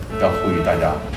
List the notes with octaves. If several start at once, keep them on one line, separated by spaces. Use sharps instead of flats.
A3 E5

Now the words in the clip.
要呼吁大家，